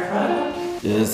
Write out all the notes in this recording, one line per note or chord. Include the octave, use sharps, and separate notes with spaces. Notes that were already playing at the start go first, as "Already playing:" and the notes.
G#3
C#4
F4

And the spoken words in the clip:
gefördert habt? Es